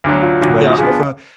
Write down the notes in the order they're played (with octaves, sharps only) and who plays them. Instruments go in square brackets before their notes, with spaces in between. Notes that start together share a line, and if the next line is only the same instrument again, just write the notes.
[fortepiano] D2 D3 F#3 [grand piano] D4
[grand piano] F4
[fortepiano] D2 D3 F#3 [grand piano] F#4
[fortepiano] F3 B3 D4 [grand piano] G#4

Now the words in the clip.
Weil ja. ich hoffe,